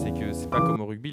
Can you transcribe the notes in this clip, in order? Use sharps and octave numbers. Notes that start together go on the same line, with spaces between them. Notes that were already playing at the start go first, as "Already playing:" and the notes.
Already playing: E2 C#3 E3
C#3 E3 D6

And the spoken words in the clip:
C'est que c'est pas comme au rugby.